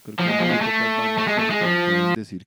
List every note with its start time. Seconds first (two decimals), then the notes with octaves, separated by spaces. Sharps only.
0.20 F3
0.28 G#3
0.39 F3
0.50 G#3
0.61 A3
1.18 A3
1.27 G#3
1.39 A3
1.50 G#3
1.61 F3